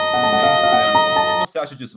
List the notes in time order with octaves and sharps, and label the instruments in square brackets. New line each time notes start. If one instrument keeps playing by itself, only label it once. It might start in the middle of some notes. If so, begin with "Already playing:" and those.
Already playing: [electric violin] D#5 [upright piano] A5 A#5
[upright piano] F#5
A5
F#5
F5
F5
F#5
A#5
A5